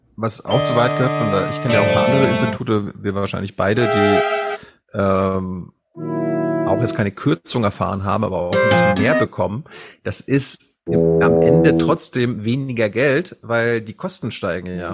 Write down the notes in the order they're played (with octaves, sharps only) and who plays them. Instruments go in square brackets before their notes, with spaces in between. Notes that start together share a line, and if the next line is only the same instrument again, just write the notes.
[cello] D3 D#5 [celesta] D5 G7
[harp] A#1 G2 [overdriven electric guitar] A3 [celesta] D5 D7
[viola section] G#4 E5 F5 G5
[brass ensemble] A#2 D#3 F#3 A#3 E4
[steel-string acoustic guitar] G3 [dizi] C5
[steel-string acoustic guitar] A#2 F3
C3 B3
[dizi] D#5
[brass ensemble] E2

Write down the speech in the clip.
was auch zu weit gehört, und ich kenne ja auch ein paar andere Institute, wir wahrscheinlich beide, die ähm, auch jetzt keine Kürzung erfahren haben, aber auch nicht mehr bekommen, das ist im, am Ende trotzdem weniger Geld, weil die Kosten steigen ja.